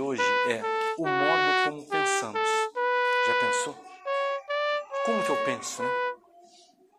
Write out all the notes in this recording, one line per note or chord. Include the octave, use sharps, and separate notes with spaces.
B4
A4
F#4
G4
A4
B4
C#5
D5
C#5
B4